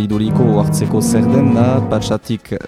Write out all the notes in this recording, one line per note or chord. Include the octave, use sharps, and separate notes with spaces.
E2 G#2 D#3 E3 G3
A1 G#2 C#3 F3 A#3 B3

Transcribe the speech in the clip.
iduriko oartzeko zer den da, patxatik